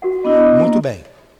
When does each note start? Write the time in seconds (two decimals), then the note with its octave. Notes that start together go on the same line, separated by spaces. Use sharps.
0.02 F#4 A#4 F#5
0.25 B3 D4 E4 D#5
0.62 A#3 A#4